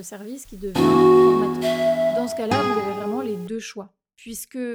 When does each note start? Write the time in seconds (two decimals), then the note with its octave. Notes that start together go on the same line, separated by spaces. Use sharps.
0.75 E2 G2 F#4
1.62 E5
2.51 G#4